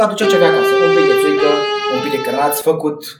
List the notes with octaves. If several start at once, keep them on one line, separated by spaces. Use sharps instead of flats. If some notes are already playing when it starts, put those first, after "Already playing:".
G4
G#4
A4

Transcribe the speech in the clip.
aducea ce avea acasă. Un pic de țuică, un pic de cărnați făcut